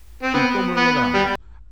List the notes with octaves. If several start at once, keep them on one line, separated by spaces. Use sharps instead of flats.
C4
B3
B3
G3